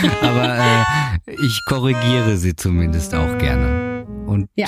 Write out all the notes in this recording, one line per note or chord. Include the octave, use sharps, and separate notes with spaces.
G#3 G#4
F#5 A5 C#6
F6
D#4 C5
C#2 G3
A1 F2 B3
B1 G#3